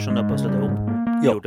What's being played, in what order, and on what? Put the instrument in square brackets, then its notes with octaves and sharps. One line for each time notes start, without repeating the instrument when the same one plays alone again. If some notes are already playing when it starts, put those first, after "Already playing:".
Already playing: [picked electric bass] G#2
G#3
C#3
G3
G#2
A#3
A#3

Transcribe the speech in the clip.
som du har pusslat ihop ja. gjort